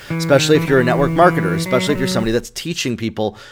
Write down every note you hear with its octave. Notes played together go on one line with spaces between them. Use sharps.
E3
D#3
E3
D#3
E3
E3
F#3
G#3
F#3